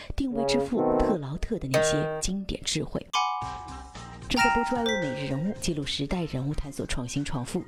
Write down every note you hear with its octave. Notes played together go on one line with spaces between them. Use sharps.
C#3
B2 D#3 A3 B3 C4
D#3
F#5 G#5 B5 C6 D6
G5 A#5 F6 A#6 D7 E7
C5 B6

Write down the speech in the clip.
定位之父特劳特的那些经典智慧。现在播出《爱问每日人物》，记录时代人物，探索创新创富。